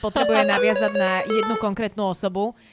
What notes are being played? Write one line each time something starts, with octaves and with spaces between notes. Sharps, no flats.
D5
C#5
B4
C#5
C#5
A4